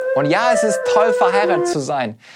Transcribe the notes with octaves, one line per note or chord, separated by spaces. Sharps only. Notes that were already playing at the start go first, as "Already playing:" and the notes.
Already playing: C5
E5
D5
C5
C5
B4
F4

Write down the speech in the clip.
Und ja, es ist toll, verheiratet zu sein,